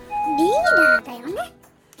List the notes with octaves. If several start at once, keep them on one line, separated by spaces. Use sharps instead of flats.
G#5
D#5 F6 F#6